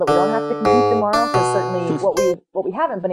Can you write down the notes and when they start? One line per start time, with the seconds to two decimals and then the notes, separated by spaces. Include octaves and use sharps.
0.08 D3
0.65 G#2
1.13 D4
1.34 B2
2.17 C5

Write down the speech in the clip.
that we don't have to compete tomorrow because certainly what we what we haven't been